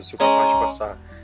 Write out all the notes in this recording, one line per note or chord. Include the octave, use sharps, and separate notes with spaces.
G#3 C#4 D#5 A#5